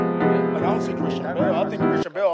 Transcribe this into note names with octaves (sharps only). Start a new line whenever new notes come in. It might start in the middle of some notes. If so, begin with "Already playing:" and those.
Already playing: C3 F3 G#3 B3
C3 F3 G#3 B3
C3 F3 G#3 B3
C3 F3 G#3 B3
G#2 D#3 G3 B3 E4
D#3 G3 B3 E4